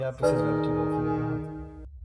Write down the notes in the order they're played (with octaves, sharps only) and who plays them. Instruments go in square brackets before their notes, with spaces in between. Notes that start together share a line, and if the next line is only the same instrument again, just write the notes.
[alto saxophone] D#3 [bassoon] G#4 [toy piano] A#4 B4 D5